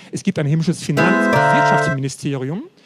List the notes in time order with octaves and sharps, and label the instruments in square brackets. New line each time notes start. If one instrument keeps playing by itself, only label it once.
[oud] G#3 B3 E4 [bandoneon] C5 E5
[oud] D3 D5 [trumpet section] F5 A#5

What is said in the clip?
Es gibt ein himmlisches Finanz- und Wirtschaftsministerium,